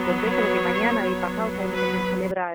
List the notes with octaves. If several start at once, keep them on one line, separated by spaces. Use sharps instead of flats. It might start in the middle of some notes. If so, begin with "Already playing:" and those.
Already playing: F#3 B3
C#5
F#3 B3
B4